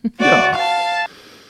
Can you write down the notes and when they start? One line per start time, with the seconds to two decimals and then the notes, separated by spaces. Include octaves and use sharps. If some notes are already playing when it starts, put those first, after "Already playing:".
0.20 F#4 D5
0.55 F5 A5